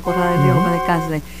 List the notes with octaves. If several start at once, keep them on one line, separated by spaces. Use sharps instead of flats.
F#4 C5 F#5 C6